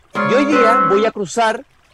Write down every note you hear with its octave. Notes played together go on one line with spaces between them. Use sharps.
G#2 F4 C#5 D5
C4 C#4 B4 C5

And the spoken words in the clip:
y hoy día voy a cruzar